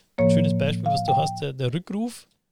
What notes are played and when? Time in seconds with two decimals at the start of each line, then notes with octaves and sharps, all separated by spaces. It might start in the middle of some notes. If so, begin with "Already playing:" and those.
0.18 A2 F3 A#3 C#5
0.86 F5
1.08 G5